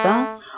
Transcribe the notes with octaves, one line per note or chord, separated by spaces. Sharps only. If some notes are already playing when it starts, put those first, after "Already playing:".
Already playing: A3